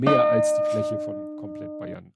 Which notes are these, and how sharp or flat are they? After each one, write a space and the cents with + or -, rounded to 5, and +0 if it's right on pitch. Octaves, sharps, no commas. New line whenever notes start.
D#4 -40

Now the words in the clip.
mehr als die Fläche von komplett Bayern.